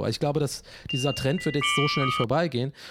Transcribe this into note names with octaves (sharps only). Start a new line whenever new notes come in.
F7
B6
D6 C#7 D7 F#7 G7
D#6 C#7